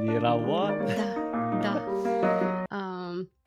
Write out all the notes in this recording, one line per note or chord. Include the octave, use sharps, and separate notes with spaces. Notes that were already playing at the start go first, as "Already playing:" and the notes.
Already playing: D5
D4
D#3
G#3
D#3
D5
A#3 C#5
A#3
D#4
A#2
D#4
A#3
G3
A#3
F#3 D#5
F#3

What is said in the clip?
Era what? Da, da. Um,